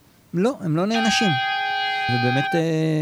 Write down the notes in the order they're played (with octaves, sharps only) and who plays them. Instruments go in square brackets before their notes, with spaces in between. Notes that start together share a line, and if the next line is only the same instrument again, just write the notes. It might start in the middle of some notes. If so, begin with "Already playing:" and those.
[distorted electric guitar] G#4 [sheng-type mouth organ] G5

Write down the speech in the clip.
לא, הם לא נענשים. ובאמת אה,